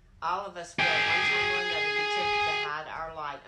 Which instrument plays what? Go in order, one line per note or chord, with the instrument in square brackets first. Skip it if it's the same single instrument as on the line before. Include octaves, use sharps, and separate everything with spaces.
[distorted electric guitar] G#4 G5